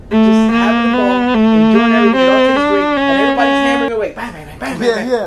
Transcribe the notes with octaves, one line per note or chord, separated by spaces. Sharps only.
A3
A#3
B3
A3
A#3
C4
D4
C#4
C#4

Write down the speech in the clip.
just having a ball, enjoying everything. It all tastes great, and everybody's hammering away, bang, bang, bang, bang, Yeah, bang, yeah.